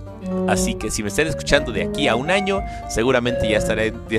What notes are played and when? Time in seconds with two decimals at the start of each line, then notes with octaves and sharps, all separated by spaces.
0.22 F#3 F#4
1.23 C#5
1.48 D#5
1.74 G#3 D#5
1.99 F5
2.25 F#5
2.50 F5
3.26 F3 C#5